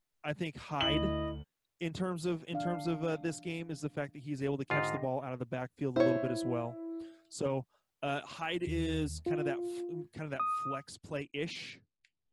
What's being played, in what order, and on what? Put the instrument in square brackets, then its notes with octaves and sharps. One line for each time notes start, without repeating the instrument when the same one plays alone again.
[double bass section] D2 [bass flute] E4 [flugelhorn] D#5 [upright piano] F#7
[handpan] E3 D4 F5
[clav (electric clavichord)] G#2 F4 [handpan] D3 G4 D#5
[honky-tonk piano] E4 E5 [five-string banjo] C5 C#5
[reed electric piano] D#2
F4
D#6